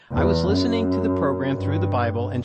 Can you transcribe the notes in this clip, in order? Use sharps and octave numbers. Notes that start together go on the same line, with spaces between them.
E2
F#2
G2